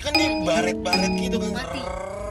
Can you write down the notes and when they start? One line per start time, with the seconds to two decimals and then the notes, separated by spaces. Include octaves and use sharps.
0.14 D#4 G#5
0.55 A3
0.93 F#3 G#5
1.32 A3